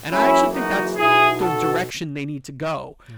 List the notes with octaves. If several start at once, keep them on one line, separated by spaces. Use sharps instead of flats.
F#1 F#2 C#3 E3 C#4 E4
D#4 F#4
B1 B2 E4 G#4
F#4 A4